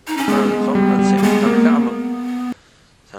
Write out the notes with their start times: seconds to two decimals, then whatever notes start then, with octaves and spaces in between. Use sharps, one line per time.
0.07 D#4
0.17 C#4
0.28 G#3 B3
0.51 G#3
0.75 G3
0.99 G3
1.17 A#3
1.23 G#3 B3
1.46 A#3